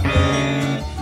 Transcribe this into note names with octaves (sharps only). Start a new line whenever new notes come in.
C#3 C#4 D4 D#5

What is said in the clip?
bem.